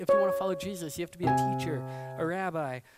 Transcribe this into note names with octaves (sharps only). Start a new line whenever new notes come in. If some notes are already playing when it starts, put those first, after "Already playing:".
C#5
C3 G#5